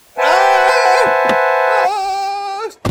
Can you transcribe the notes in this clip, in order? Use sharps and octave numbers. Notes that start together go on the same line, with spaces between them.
B4 C5 E5 F#5 G#5 A5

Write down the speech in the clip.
Ah! Ah!